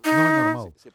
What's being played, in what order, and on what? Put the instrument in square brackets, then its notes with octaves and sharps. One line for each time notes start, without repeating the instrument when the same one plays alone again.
[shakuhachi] D#4